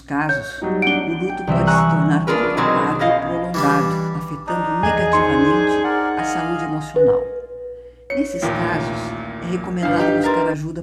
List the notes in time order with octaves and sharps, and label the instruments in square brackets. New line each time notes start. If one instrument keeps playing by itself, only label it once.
[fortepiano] C#5 [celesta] G6
[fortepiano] F#3 G3 D#4
[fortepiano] D4 F#5 [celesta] D7 G7
[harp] G5
C2 E3 E5
G#5 A#5 C#6 E6 F#6
[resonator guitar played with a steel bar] D4 F4 G#4 A#4 B4
B2 D#3 F#3 G#3 C4 F#4
B2 C#4 D#5 F5
[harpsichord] E3 G3 D4
[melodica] D4 D#4
[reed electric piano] E2 [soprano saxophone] G#4 [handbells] D#5 G#5
[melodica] D4 C5 [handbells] D#4 C#7 [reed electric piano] C6
[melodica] A#4 D5 [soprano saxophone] F#5
[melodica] D#5 F5 G#5
[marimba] B4
[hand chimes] C#5 [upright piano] C#7
[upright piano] A1 D#2 A#2 [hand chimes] G5
[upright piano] G1 F5 [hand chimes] D4 B4
[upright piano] D#4 G4 G6
[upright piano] A#4 A6 [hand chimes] B4 A#5 C6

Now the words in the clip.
casos, o luto pode se tornar complicado ou prolongado, afetando negativamente a saúde emocional. Nesses casos, é recomendado buscar ajuda